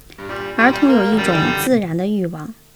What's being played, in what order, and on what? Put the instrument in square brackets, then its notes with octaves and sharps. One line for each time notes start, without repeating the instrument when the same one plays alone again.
[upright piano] G2
[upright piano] A#2 [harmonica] G3
[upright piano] A#2 [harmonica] G3
[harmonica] G3
A#3
[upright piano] E2
[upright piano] F#2 [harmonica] G3
[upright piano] D3
[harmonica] G3
[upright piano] E3
D3